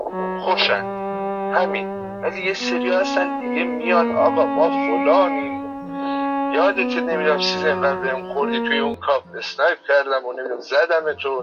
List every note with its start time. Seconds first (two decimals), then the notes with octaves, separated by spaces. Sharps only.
0.11 F#3
0.52 G3
2.60 B3
3.01 C#4
3.43 B3
3.84 A#3
4.26 C#4
5.92 C#4
6.75 B3
7.16 F#3
8.40 A#3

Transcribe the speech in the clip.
خوشن. همین. ولی یه سری هستن دیگه میان آقا ما فلانیم. یادت نمی‌دونم season قبل بهم خوردی توی اون cup snipe کردم و نمی‌دونم زدم تو